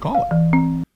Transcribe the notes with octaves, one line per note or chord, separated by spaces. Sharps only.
F5
E3
C4